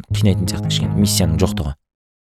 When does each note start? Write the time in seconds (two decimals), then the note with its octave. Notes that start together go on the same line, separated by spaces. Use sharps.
0.11 G#2
0.29 G#2
0.46 G#2
0.65 D#3
0.83 G#2
1.01 G#2
1.20 G#2
1.37 G#2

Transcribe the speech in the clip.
қинайтын сияқты кішкене миссияның жоқтығы.